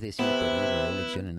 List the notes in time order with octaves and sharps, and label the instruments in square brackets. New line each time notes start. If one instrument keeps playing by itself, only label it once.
[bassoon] C3 [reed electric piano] B3 [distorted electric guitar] E4 [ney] B4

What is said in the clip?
decir, perdieron la elección en